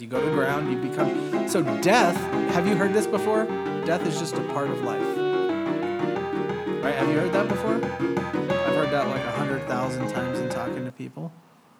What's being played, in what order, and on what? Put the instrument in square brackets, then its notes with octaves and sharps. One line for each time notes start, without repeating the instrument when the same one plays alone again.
[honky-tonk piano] C#2 [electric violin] A#4
[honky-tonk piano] C#3 F#3
[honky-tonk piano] C#2 [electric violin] F#4
[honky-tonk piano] C#3 F#3
D3
F3 G#3 C4 E4
D3
F3 G#3 C4 E4
[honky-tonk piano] A2 [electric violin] F4
[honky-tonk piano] F3 G#3 C#4 E4
[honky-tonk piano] A2 [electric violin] F#4
[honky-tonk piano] F3 G#3 C#4 E4
[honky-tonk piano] F2 [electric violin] G4
[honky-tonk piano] C#3 E3 G#3
F2
C#3 E3 G#3
G#2
F3 A#3
[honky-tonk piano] G#2 [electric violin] G4
[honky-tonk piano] F3 A#3
[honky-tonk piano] F#2 [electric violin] G4
[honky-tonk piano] D3 G3 A#3
[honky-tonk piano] F#2 [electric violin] G#4
[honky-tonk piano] D3 G3 A#3
[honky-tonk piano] C3 [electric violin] G4
[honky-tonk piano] D#3 F#3 B3
[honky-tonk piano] C3 [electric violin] G#4
[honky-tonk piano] D#3 F#3 B3
[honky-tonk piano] D3 [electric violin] G4
[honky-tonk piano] F3 A#3 C#4
[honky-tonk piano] D3 [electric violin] F#4
[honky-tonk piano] F3 A#3 C#4
[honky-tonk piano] G2 [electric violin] E4
[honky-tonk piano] D#3 F#3 A#3 D4
[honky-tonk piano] G2 [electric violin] F4
[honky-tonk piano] D#3 F#3 A#3 D4
[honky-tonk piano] F2 [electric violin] G4
[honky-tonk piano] D3 F#3 A#3
[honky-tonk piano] F2 [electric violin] G#4
[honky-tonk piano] D3 F#3 A#3
[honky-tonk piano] C#2 [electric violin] A#4
[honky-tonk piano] C3 F3 A3 D4
C#2
C3 F3 A3 D4
[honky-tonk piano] F2 [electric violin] B4
[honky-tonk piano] C#3 F3 A#3
F2
C#3 F3 A#3
F2
D3 F#3 B3
[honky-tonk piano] F2 [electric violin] C#5
[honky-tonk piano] D3 F#3 B3
[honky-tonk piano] C#2 [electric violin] D5
[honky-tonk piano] B2 G#3
[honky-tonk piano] C#2 [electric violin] D5
[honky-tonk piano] B2 G#3
[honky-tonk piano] D#2 [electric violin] C#5
[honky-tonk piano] D#3 G#3
[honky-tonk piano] D#2 [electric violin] C5
[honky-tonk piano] D#3 G#3
F2
D3 F#3
F2
D3 F#3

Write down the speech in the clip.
You go to the ground, you become. So, death, have you heard this before? Death is just a part of life. Right? Have you heard that before? I've heard that like a 100,000 times in talking to people.